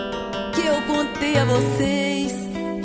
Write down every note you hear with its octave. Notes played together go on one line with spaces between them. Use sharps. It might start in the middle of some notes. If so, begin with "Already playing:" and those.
Already playing: G3
A#3
G3
A#3
A#4
A#4
D#4
A#2 B3
C#3